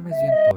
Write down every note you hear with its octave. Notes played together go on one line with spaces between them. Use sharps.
E5
E5
D#5